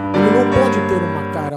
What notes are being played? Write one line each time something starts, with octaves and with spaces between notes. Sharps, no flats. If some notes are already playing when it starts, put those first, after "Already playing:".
Already playing: G2
D3 G3 A#3 D5
G2 C#5